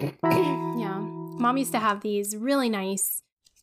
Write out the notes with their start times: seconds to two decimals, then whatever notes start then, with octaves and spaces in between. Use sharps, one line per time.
0.23 E3 E4 F#4 A#5 B5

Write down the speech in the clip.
yeah. Mom used to have these really nice